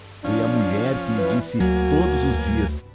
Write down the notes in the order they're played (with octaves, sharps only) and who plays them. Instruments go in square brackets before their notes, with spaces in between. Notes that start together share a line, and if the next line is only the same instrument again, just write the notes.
[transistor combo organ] F3 C#4 [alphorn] D4
[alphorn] E3 [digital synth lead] B4
[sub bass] D2 [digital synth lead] F#3 [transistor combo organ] A#3 G#5 [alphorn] F#4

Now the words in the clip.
foi a mulher que lhe disse todos os dias: